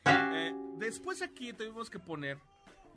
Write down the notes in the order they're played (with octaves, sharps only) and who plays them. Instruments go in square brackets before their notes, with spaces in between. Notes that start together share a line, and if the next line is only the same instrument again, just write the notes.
[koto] C#4 F#4 G4 E5 F5